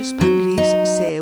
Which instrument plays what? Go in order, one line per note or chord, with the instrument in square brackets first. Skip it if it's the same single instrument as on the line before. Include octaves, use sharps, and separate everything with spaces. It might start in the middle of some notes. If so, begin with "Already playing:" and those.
Already playing: [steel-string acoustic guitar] C4
F#3
D#4